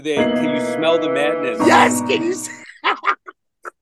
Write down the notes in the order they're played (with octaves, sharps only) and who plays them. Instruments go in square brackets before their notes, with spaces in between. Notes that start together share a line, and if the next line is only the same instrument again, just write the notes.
[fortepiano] B2 [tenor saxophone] E3 [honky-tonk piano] A#3 D#4 F#7 [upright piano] D#5 G#6 C7
[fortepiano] G#2 B2 [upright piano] D5 A#5 C#6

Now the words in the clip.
they? Can you smell the madness?" Yes, can you